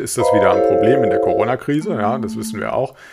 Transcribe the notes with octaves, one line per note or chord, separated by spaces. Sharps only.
B4 C5 D#5 F5 A#5 B5
E4 G4 A4 C5 C#5 F5
A3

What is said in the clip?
ist das wieder ein Problem in der Corona-Krise, ja, das wissen wir auch,